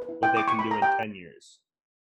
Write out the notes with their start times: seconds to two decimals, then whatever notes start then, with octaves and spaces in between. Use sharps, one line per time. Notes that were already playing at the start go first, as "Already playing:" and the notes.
Already playing: B4
0.09 E4
0.23 E4 G5
0.37 E4 D6
0.48 E4 C#6
0.59 B5
0.67 A#4 A#5
0.81 G4 G5